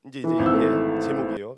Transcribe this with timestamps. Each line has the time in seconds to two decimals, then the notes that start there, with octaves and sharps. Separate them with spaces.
0.24 E3
0.39 G#1
0.46 E6
0.54 A3